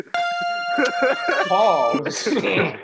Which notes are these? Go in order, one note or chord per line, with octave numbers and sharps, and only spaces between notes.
F5
C#5
D5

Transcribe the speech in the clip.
Pause.